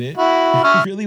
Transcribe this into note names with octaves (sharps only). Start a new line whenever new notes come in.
E4 F#4
E5 C#6 F6